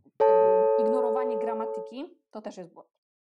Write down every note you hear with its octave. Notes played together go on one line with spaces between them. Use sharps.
A4 C#5 A5